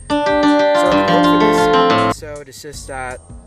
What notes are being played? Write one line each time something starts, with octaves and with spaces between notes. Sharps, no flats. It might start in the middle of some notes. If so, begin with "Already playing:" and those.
D4
G4
D4
G4
F4
G2
F3
F4
A3
F4
C4
A2